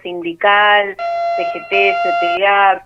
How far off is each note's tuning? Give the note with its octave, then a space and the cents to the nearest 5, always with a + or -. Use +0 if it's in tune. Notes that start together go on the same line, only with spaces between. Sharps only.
F5 -35
F5 -15